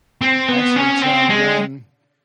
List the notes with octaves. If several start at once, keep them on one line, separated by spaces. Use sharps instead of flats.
C4
B3
C#4
C4
G#3